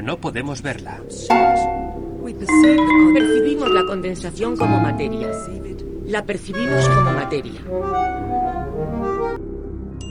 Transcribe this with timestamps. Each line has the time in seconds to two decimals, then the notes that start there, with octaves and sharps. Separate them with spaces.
1.30 F#4 F5 A5
2.49 D#4
2.64 D5
2.78 B5
2.90 D#4
3.20 A4
3.66 F#4
4.43 E4
4.60 A2 F3 F#3 G#3 C#4 D#4 F4 G#5
4.86 A3 B3
5.23 C#5 D#5 E6
6.53 C#5 C#6
6.65 C3
6.83 D5
7.06 C4 F4
7.66 F#3
7.80 G4
7.92 F#5
8.12 G2
8.27 B3
8.42 F4
8.58 C#3
8.71 D#3
8.88 A#3
9.00 G4
9.20 A#4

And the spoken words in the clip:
no podemos verla. Percibimos la condensación como materia. La percibimos como materia.